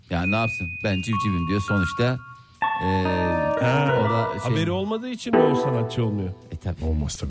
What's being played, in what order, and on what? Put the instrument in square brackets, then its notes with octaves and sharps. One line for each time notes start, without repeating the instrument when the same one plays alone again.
[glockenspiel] D#7
F7
C#6
F6
[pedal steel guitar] A5 C#6
D#4 D5
C4 A#4
A#4 B4
A#4 E5 B5 D6
[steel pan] B3 E4 G4 A4